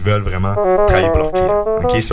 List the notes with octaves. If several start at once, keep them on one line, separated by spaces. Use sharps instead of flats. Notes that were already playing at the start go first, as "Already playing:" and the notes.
G#3
F#3
G#3
F#3
E3
D#3
F#3
G#3
A3
B3